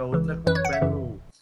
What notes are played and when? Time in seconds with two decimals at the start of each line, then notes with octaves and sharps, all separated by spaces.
0.12 C#2 C#3 E3
0.46 F#2 E3 B4
0.55 C#5
0.65 F#5
0.73 E5
0.81 F#2 C#3 E3